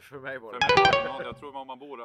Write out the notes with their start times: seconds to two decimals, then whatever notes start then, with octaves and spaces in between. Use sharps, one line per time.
0.61 G#5
0.69 B4
0.77 G4
0.85 G5
0.93 C#5